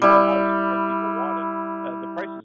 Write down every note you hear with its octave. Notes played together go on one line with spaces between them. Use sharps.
G3 E4